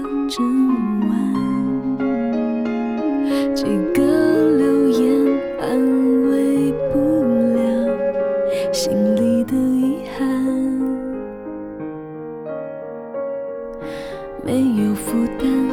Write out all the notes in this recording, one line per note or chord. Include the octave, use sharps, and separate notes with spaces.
C#4
C4
A#3
A#3
C4
C4
C4
A#3
D#4
C#4
D#4
F4
A4
A#4
C#5
C5
C#5
C#5
C#5
C5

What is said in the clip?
整晚，几个留言安慰不了心里的遗憾。没有负担，